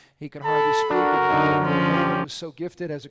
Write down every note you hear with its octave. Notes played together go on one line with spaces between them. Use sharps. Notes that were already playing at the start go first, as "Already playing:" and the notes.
A4 A5 B5
D4 F#4 A#4
F#2 D3 D#4
F3 C#4
G4